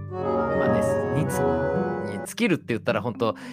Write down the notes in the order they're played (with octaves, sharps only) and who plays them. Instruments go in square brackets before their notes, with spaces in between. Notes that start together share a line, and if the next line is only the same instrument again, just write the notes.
[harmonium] D#2 C#3 F#3 F#4
G#4
A#4
D#2 C#3 F#3 D#5
C#5
E2 C#3 F#3
E2 C#3 F#3 B4
B4
A#2 F#3
A#2 F#3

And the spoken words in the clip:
まあ、ですにつに尽きるって言ったら本当